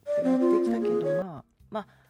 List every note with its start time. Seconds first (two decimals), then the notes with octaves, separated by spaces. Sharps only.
0.07 D5
0.24 C4
0.41 F4
0.66 A#3
0.81 G#4
1.04 C#5